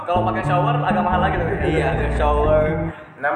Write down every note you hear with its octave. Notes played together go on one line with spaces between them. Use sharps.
A2
D3
G#3
D#2
A1
D#2
A#1
F#1
E3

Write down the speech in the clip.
kalau pakai shower agak mahal lagi tuh. Iya, shower, Enam